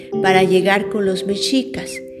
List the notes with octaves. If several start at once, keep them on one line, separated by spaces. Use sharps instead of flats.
D3 A3 G4